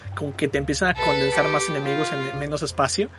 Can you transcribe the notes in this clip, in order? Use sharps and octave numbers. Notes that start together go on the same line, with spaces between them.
A4 B4
G4
F4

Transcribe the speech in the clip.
como que te empiezan a condensar más enemigos en menos espacio.